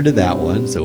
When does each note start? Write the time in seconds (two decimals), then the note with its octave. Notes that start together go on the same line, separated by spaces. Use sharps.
0.08 D4
0.16 C4
0.24 B3
0.32 G3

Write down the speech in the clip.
to that one. So,